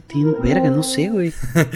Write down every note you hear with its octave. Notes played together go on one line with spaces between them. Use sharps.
E4
E3
A#4
F3
C4